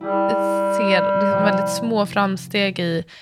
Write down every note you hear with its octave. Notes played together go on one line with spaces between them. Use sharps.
G3 E4 G4 G#4
A2 C3 F3